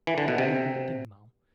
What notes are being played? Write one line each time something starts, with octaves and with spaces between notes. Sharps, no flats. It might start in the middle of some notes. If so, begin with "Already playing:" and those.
E3
D3
B2
C3